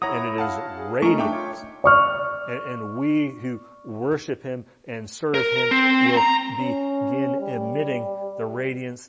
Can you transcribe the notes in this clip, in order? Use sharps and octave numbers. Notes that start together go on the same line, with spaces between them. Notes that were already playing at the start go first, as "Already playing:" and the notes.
E4 C#5 F#5 A#5 D#6 A#6
F5 F#5 A5
G#4
A3 C#4 D#4 A#4 A#5 C#6
D4 E5 G5 D6
F4 C#5
D5 C#6 F6
A#4
C4
A#5
C#4
G3